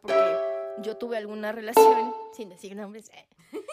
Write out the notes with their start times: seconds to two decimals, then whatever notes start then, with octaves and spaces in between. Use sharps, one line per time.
0.08 G4 C#5 E5
1.77 A4